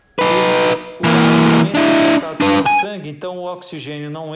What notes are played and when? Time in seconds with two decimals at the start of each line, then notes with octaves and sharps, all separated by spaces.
0.19 D#4 B4
1.04 E3 A#3
1.75 D4 E4
2.41 D4 B4
2.66 G#5